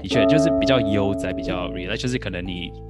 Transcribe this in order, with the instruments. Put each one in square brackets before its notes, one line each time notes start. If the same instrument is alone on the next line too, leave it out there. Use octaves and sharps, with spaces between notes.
[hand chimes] C#4 A4 C#5 E5